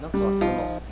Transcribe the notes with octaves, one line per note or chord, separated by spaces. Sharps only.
G3
F3 D#4